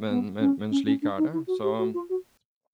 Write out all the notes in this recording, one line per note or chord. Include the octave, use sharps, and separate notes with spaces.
B3
C#4
C#4
C#4
D4
D#4
E4
F#4
G4
F#4
F4
F#4